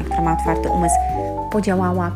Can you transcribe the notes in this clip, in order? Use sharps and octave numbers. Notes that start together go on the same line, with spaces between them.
G5
G#5
E4 A4 C#5 A5
G#5
F5
F#5
D#4 G4 B4 D5 G#5
A5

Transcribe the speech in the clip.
i która ma otwarty umysł, podziałała,